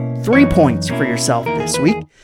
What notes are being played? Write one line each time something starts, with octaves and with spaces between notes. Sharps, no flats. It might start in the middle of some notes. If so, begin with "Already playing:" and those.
Already playing: B2 A#3 C#4 E4
F#2 E3 B3 D#4 C#5
B2 A#3 C#4 E4
E2 D#3 A#3 E4 A#4
G#4
B4
G#4